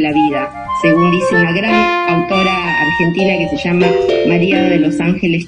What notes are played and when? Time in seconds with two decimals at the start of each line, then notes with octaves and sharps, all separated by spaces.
0.14 G#5
0.30 D4
0.53 F5
0.67 C6
0.82 D5
0.95 C#6
1.19 C5
1.31 A4
1.68 F4
2.32 D6
2.65 A#5
3.19 C#5 D5 G5
3.80 F#4 G4 B4 F5 A#5
4.09 F4 A4 C5 D5 E5
4.51 D4 E4 C5